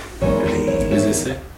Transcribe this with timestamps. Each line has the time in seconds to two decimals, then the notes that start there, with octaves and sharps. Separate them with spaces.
0.21 E2 D#3 G#3 B3 C#5 E5
0.67 C#5 E5
0.91 C#5 E5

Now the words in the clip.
les, les essais.